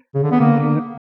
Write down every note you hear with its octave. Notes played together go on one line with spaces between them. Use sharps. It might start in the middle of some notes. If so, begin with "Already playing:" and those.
C#3
D3
B3
A#3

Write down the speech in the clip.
É,